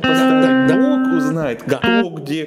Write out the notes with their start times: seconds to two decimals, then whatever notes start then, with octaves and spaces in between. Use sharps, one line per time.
0.04 C4
1.84 A#3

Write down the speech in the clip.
поставит, да, Бог узнает, да, кто, где,